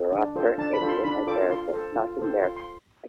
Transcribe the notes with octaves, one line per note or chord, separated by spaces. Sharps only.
D4
F4 A4 C5
D4 A5
B5
F4 A4 C5
C6
D4 B5
F4 A4 C5 D6
F4 C6
A4 C5
F4
A4 C5
F4 C6
C6